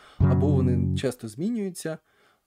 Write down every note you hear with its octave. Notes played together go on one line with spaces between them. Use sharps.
F#2 C#3 F#3